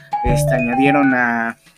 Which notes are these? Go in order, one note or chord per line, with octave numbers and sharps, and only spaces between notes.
G#5
D5
E5
D#7
G5
G5
F#6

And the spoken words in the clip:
este, añadieron a,